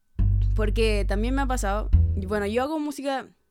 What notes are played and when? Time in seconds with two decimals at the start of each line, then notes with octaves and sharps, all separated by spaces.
0.19 G1
1.93 E2